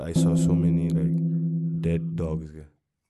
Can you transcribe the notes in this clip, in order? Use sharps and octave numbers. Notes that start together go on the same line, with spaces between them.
E3 F3 C4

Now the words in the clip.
I saw so many like dead dogs.